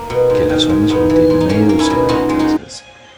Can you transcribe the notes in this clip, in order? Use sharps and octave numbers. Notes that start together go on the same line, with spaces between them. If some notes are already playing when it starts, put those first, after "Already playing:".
Already playing: A#3
B2
G#2
D#3
G#2
G#2 B3 D#4
E3
G#2
D#4
A#3 C#4
A#3
C#4 E4
B2
A#2 D#4 F#4
G#3
D#4 F#4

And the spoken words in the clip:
que la zona solo tiene media docena de casas.